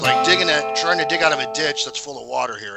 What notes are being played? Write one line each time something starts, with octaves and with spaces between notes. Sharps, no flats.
A3 C4